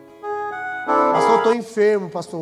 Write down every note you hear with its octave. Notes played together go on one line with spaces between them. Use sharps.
G#4
F#5
C4 D4 E4 A4
G#4 A#4 F5 B5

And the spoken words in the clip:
Pastor, estou enfermo, pastor.